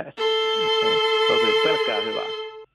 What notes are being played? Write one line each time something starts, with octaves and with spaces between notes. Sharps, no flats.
A4 C6